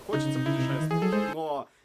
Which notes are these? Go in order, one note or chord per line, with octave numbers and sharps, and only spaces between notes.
C#3 D#4
C#3
C3
C#3 E4
C3
C#3
D#3
E3 G#4
F#3 A4
G#3 C5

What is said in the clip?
хочется путешествовать, но